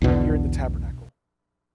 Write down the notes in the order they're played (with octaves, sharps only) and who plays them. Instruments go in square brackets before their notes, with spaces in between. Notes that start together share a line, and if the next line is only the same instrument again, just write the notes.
[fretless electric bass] B1 E2 B2 D3